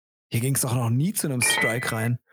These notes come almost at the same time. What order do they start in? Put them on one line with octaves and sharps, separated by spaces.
D7 A#6 G7 C#7 B6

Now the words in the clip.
Hier ging es doch noch nie zu einem Strike rein.